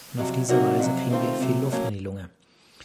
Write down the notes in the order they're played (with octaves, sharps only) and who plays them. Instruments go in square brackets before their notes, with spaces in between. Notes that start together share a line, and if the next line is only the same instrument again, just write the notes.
[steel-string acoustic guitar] F2 C3 F#3
C3 F#3 A#3 D#4 F#4
F2 C3 F#3
C3 D#3 A3 C4 F4
C3 F#3 A3
A2 F#3 A#3 C#4